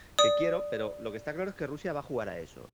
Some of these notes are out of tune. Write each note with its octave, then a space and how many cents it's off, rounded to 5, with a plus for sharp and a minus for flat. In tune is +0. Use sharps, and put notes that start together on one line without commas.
D5 +0 D#6 +0